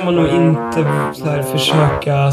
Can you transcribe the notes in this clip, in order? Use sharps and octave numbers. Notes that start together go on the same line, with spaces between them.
C#3
A#2
D2
C3
C#2